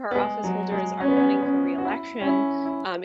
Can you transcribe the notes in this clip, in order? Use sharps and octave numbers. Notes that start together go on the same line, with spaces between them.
B3
G#3
F#3
G#3
C#4
B3
C#4
C#4
F#4
E4
C#4
E4
E4